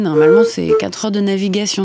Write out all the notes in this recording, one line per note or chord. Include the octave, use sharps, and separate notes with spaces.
A#4
A4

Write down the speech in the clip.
Normalement, c'est 4 heures de navigation.